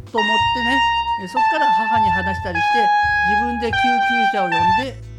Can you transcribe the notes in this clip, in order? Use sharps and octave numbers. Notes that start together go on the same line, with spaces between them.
A#5
A5
G#5
G5
A5